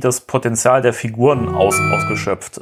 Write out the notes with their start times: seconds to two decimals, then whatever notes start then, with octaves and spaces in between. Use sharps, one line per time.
1.28 F2 D3 F#4
1.72 G2 D#3 E5 D7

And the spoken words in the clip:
das Potenzial der Figuren aus, ausgeschöpft.